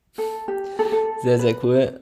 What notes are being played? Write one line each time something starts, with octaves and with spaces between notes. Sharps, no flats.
A4
G4
A4
G4
A4
B4